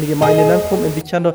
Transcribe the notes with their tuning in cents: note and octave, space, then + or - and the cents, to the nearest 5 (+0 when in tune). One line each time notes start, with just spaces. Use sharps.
G#4 +30 D#5 +0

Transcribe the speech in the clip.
de gemeinde dan komt. En we kunnen